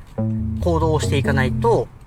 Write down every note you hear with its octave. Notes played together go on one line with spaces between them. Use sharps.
A2 A3
E2
E2
B2
F#2 A3
F2 A3
E2 B2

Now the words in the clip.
行動をしていかないと、